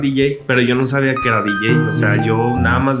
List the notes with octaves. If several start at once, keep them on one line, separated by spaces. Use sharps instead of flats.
D#6
G6
D#3
G5
F2